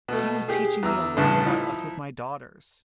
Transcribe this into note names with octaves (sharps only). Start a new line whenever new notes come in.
B2 A3
G4 G#4
E2 A#5 E6
A1 G2 C#3 A5
F3 D#4 E4